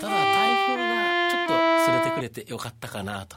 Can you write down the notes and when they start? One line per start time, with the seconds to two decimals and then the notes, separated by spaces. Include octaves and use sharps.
0.08 G4
0.77 F4
1.48 E4